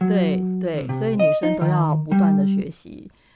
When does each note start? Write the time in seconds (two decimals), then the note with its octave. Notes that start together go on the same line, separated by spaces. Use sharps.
0.01 F#3
0.89 C3
1.19 D#5
1.43 D#4
1.61 D#3
2.12 G3